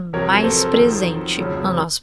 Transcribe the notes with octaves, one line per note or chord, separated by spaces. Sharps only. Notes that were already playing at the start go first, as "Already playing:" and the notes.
F2 C3 F#3 A#4 C#5
A4 C5
F2 D#3 F#3
F1 F2 C#3 F#3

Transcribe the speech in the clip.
mais presente no nosso